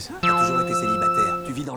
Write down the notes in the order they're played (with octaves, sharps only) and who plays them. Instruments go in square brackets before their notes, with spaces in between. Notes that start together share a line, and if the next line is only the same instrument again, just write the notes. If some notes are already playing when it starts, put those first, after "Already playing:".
[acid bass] F3 [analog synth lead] E6